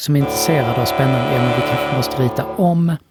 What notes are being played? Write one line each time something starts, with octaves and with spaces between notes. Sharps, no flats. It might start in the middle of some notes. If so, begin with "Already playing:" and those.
D2 A2 D3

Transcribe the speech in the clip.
som är intresserade och spännande, ja men vi kanske måste rita om